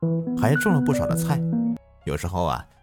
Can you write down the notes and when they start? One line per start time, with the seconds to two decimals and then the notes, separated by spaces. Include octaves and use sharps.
0.03 E3
0.27 B3
0.56 F#6
0.70 B3
0.93 D5
1.10 E3
1.53 A#3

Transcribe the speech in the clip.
还种了不少的菜，有时候啊